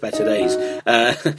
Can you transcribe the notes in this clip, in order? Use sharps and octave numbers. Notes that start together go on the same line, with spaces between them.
D#4
F#4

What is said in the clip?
better days. Uh,